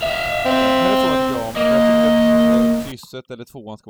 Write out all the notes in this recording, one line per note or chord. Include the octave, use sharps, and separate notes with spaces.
E5 F5
C4
A#3 D#5